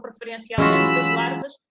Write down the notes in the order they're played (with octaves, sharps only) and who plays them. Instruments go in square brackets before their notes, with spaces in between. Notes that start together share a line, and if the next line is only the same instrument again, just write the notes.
[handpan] E3 F#3 C#4 [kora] G#3 F4 F#4 [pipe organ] B5 E6